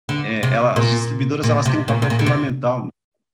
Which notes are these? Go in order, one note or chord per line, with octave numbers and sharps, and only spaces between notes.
D3
C3
A#2
A#2
C3
A#2
C3
A#2
D3
C3